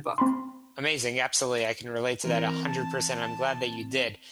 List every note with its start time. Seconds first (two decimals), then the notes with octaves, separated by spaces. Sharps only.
0.18 C4 B5 C6
2.24 E3 C4 A#4
2.66 A5